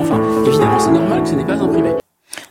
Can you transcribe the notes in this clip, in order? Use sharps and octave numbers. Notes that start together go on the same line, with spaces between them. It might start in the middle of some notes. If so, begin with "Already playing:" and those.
Already playing: E3 D4
A2
A2
A4
A2 G#4
F#4
E3 C#4 E4
E3 D4 F#4
E3 E4 G#4
C#4 E4
E3 D4 F#4
A4
E4 G#4
B4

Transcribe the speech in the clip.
Enfin, évidemment, c'est normal que ce n'est pas imprimé.